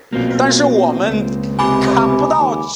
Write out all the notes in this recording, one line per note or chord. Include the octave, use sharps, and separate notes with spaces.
B1 B2 A#3 C4 F4
C#2
C3 G#5 B5 D6
D#2